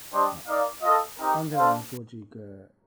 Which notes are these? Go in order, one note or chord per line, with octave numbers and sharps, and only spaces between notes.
G3 D4 G4 C5 D#5
D#4 A#4 D5 F5
F4 A4 D#5
C4 D#4 G4 A#4
D4 A4 C5 F5